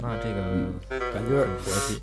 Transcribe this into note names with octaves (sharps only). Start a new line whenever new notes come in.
A#2
C3
B2
A#2
B2
C3
C#3